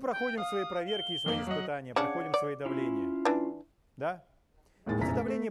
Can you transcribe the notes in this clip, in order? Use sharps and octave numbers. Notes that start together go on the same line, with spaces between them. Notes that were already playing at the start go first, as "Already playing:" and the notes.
G5
F5 D#6
G7
F2 A#3 F#7
F#3 D#5 F#5
C#3 D4 C#5 F#5 D6
D5
C#4 E4 F4
E3 D4
A1 D#2 A2 G#3 A6
F1 A#1 C#3 E3 A#5 B6
A3
A3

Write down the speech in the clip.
проходим свои проверки и свои испытания, проходим свои давления. Да? Эти давления